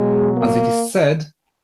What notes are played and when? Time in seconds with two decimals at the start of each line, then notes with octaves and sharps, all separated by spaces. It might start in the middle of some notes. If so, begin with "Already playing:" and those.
Already playing: B2 F#3 G#3
0.38 A#3